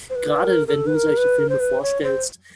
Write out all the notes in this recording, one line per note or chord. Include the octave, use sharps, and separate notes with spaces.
C5
B4
A#4
A#4
A4
B4
A#4
B4
A#4
C5
B4
C#5
C5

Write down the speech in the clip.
gerade wenn du solche Filme vorstellst,